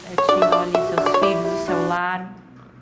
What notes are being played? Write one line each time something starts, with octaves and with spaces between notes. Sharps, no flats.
C#5
D4 F#4 D5
E5
D5
F#4 E5
G4
D4 F#4 E5
D5
C#5
E4 G4 D5
E4 G4
D4 F#4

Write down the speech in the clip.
é, tinham ali seus filhos, o seu lar,